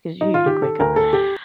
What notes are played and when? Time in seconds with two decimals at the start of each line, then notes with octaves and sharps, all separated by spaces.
0.21 D#4
0.34 F4
0.46 D#3 G4
0.62 A4
0.80 D2 A#4
0.96 A4
1.13 G4